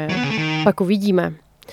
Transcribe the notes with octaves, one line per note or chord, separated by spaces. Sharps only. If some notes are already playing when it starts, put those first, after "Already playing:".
F#3
B3
C#3
A3
D#3